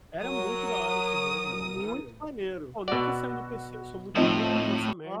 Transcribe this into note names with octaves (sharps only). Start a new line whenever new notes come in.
F#3 A#4 D#6
B2 F#4 D5 E6
A2 F3 C4 D#4